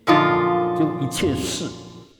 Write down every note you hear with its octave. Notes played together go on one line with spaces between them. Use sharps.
F#2 A#2 D3 F3 D#4 F4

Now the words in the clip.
啊，就一切事